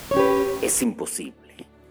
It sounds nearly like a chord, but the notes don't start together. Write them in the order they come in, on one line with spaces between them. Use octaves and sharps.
C#5 C#4 G4 B4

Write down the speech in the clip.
es imposible.